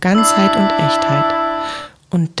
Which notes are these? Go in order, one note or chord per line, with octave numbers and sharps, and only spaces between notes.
D4 E4 E6 C7